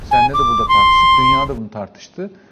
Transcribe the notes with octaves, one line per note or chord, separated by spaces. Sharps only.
G#5
D6
C6